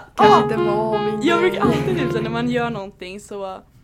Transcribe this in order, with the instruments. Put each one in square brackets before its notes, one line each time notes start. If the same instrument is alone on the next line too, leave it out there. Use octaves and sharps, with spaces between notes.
[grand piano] D#2 C#3 A#3 C#4 [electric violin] G#4
[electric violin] F4
G#4
A#4
[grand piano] D#2 C#3 F3 C#4 [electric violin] G#4
[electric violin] F4